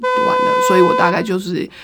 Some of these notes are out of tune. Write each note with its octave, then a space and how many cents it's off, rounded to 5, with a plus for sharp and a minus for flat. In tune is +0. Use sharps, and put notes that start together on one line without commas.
B4 +40